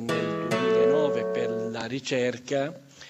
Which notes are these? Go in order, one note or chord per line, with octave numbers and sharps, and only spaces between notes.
E3 G#3
F#3 A3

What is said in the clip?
nel 2009 per la ricerca